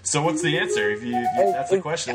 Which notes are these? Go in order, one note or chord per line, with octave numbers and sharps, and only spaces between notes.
D#4
F4
F#4
G#4
F#5
F#5
F5
F5